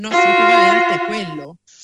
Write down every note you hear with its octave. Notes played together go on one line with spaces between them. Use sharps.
F4 F#4